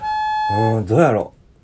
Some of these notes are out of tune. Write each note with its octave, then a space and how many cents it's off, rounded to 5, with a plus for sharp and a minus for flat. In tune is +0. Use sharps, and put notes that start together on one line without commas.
A5 -45